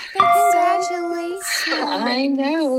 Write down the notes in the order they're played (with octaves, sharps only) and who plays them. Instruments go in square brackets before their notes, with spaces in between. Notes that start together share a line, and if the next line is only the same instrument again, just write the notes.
[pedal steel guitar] F5 D6